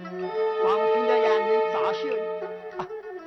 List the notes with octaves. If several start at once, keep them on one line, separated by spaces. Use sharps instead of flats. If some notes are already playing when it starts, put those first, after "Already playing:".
A4 D#5